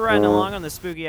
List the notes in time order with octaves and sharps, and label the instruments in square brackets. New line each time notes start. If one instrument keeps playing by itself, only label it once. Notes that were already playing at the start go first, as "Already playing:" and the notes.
[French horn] G#2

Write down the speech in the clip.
riding along on this spooky